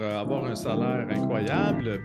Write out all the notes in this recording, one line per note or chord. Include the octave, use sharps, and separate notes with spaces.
C#3 F3 G#3 C#4 E4
D3 G3 A#3
C3 E3 G3 C4
D#2 C#3 F3 A3 C#4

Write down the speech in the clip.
euh, avoir un salaire incroyable,